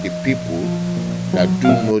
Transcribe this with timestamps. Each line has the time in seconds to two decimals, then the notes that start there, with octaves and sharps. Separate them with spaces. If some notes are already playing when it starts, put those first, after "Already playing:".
Already playing: F3 D#5
0.26 A#2
0.62 F3
0.97 A#2
1.34 F#3
1.65 F5
1.69 A#2 E5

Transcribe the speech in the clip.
the people that do know